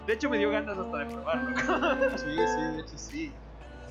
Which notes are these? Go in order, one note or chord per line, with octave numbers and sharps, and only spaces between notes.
D4
A#3
B3 C4 G6
C#4 C5
B3 A4 A5 G#6